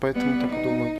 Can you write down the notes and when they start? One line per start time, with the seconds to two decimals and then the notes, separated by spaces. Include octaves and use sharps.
0.13 G3 B3
0.50 D#4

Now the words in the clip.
поэтому так и думают.